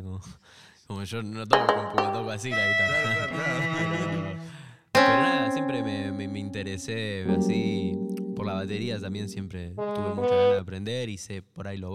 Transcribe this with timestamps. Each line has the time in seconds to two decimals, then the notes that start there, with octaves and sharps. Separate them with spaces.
1.53 G#3
1.69 G#3
1.98 G4
2.51 E5
3.31 E3
4.95 C4 C#4
7.25 F#3 G3 A#3 C#4 G4 A#4
9.78 G#3
10.18 B3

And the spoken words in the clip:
Como, como yo no toco con púa, toco así la guitarra. Claro, claro, claro. pero, pero nada, siempre me, me- interesé así. Por la batería también siempre tuve muchas ganas de aprender y sé por ahí lo